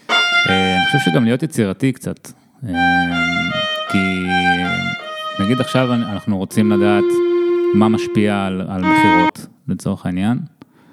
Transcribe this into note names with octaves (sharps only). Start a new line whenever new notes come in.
F5
G5
G5
F5
D#5
F5
G5
F5
D#5
F4
D#4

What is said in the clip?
אה, אני חושב שגם להיות יצירתי קצת, אה, כי נגיד עכשיו אנחנו רוצים לדעת מה משפיע על, על מכירות לצורך העניין,